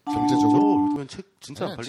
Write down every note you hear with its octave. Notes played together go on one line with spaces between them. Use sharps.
D4 F#5 A5